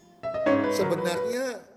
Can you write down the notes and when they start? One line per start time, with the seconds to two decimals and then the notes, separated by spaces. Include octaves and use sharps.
0.23 E5
0.34 D#5
0.46 G#2 C#4 C#5
0.64 B4
0.81 F#3 A#4
0.98 B4
1.15 B4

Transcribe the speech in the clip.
Sebenarnya